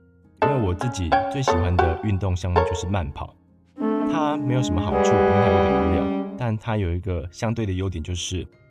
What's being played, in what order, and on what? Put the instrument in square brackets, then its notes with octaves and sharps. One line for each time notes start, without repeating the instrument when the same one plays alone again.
[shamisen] G#3 D4 A4
C#4
C#4 C#5 G5
B3 A4 C#5
F#4 G4
A4 A#4 C#5
[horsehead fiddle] A3 C4 [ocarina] D4
[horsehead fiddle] G#3
[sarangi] G3 [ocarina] G4 [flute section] G#4 B4 F#5
[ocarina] C#4